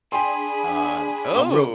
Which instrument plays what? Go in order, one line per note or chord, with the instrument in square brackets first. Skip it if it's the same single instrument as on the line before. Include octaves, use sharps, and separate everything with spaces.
[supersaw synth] D4 G#4 B5 [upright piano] G5 C6 [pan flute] G#5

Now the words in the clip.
Uh, I'm real Oh.